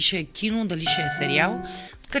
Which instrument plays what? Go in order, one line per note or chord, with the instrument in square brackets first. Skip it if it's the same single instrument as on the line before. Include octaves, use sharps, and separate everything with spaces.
[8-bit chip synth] D3 F5 A6 [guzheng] F#5
[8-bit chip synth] F#3 F4 F#4